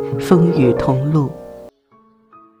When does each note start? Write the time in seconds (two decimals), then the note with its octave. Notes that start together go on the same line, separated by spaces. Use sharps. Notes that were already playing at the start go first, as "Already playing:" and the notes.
Already playing: C#3 G#4 A#4
0.12 C#3
0.34 F#3 G#4 A#4
0.48 G#4 A#4
0.55 B1
0.62 A#4 C5
0.77 C5 D5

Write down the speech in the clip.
风雨同路；